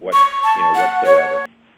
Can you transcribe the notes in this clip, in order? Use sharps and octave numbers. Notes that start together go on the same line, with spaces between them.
C#6
A5
F#5
C#5